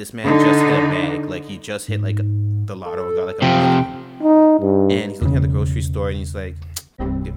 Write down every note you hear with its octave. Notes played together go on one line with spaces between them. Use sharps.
D3 D#4
G#2
A4
C3 F3 G5
D#4
G2
E1 C#3